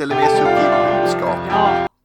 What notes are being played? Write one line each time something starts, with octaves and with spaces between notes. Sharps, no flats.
C3 G4 G5
A4 A5
G3 G4 G5
F4 F5
C2 D4 D5
F4 F5
C2
G4 G5
F3
F2
F2 G4 G5
F4 F5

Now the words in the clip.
eller mer subtilt budskap? Ja,